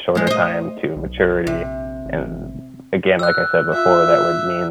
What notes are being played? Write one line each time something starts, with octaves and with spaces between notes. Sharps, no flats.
F3 G#3 A3
C5 D#5
B1
A#1 C3
G#1
E6 F#6
F4 E5